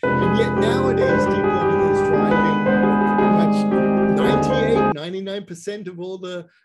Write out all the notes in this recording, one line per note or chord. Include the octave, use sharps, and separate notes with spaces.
F2 C3 F3 G#3 D4 B4
G#4
B4
F2 C3 F3 G#3 D4 G4
G4
C5
G2 D#3 G#3 D4 B4
G4
G#4
G2 D#3 G#3 D4 G4
G4
G4
G#2 D#3 B3 D4 G#4
B4
G#2 D#3 B3 D4 C5
G#4
G#4
G#2 D#3 G3 C4 D#4 G#4
G#2 D#3 G3 C4 D#4 G4
G4
B4
D#2 D3 G#3 C4 D#4 G#4
C5
G#3 C4 D#4 G#4